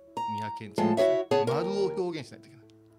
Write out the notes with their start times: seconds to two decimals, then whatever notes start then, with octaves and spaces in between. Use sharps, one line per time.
0.17 A#5
0.78 A2 F3 G#3 A4 A5
0.97 E4 F#4 G#4 C#5 E5
1.31 C#3 B3 G#4 C#5 A5
1.47 D#2 A#4